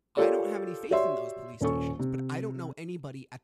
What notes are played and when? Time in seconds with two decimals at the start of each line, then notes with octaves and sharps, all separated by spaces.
0.17 F4 G4 A4 A#4 C#5 D5
0.90 F#4 G4 C#5 D5 E5 C6
1.61 D#1 C#4 A4 C#6
1.99 C3